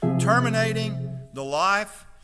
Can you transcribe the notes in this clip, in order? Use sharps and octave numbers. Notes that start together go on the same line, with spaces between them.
C3 F3 G#4 E5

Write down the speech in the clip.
terminating the life